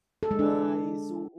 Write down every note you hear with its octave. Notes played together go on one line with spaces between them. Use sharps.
A4
G#3
D4